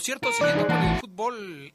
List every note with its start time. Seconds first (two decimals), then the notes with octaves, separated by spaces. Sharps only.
0.24 A#4
0.41 E3 D4 D5 F#6
0.55 D#4 G#4 C5
0.69 E3 A#3 D4 F#5 A5
0.84 A1 A2 E4 F#4